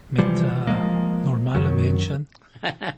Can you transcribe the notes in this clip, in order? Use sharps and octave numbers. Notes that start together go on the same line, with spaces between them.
C3 E3 F3 G3
F3 F#3 G#3 A#3
F#2 D#3 F#3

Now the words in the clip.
mit äh, normalen Menschen.